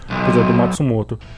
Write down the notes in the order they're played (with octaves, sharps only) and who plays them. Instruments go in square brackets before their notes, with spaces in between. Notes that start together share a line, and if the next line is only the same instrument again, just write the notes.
[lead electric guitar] B1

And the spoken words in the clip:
por exemplo, do Matsumoto,